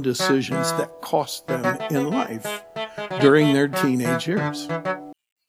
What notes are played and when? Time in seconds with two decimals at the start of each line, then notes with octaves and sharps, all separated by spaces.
0.20 F#3
0.52 E3
1.48 E3
1.64 F#3
1.80 A3
1.96 B3
2.12 A3
2.45 G#3
2.76 A3
2.98 G#3
3.10 F#3
3.20 G#3
3.41 A3
3.73 F#3
4.05 E3
4.37 D3
4.69 E3
4.85 F#3